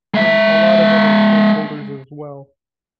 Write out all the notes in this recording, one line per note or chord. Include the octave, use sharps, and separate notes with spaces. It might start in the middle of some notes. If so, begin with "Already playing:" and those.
G#3 E5